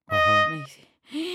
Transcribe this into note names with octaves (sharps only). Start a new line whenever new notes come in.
D#5